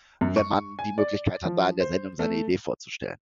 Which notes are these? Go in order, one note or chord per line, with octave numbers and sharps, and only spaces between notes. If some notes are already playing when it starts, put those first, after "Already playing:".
F#2
C#6
G#5
D5
F3
C5
A3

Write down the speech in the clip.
wenn man die Möglichkeit hat, da in der Sendung seine Idee vorzustellen.